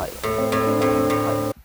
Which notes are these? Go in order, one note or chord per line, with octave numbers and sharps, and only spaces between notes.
A2 A3
C4
A2 C4
D4
A2 C4
A2